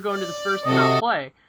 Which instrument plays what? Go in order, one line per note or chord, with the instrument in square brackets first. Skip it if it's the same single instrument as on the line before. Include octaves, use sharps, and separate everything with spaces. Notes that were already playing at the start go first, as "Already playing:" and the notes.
[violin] D5
[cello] C3 [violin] F#4 A4 [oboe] D#5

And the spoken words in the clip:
going to the Spurs to not play.